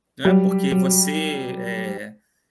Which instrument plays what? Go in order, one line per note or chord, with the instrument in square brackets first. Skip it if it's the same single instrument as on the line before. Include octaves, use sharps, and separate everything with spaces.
[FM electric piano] F#3 [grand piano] G3
[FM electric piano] F#3